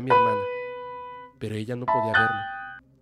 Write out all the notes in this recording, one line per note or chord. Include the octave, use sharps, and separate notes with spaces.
B4 B5
E5 A5 B5
G5 D#6 F#6 G6 A6